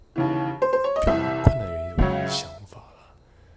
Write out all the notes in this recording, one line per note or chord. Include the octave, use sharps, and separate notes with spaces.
D#2 C#3 E3
C5
C5
C#5
D#5
C2 C3 E3 E5
C#2 C#3 F#3